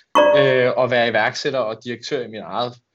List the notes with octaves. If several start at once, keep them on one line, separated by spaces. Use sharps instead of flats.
D5 A#5 C#6